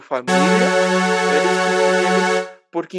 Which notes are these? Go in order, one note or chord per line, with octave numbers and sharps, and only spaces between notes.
F#3 A4 C#5 F#5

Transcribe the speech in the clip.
familia? ¿Eres tú quien eres? Porque